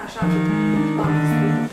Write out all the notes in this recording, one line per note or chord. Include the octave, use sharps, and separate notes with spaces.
D#3 F3
G#3
D4
D3 D#3
A#3